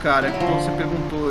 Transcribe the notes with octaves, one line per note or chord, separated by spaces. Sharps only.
F#3
E4
F#3
F3
D3